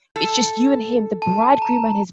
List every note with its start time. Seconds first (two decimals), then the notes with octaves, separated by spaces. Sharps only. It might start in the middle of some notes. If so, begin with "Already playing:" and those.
0.16 A4
1.22 A5
1.62 A#5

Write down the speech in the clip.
It's just you and Him, the bridegroom and His